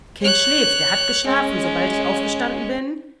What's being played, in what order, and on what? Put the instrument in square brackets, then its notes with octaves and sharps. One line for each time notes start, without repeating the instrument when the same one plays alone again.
[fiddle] C#5 F#6
G#3 C#4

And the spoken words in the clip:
Kind schläft, der hat geschlafen. Sobald ich aufgestanden bin,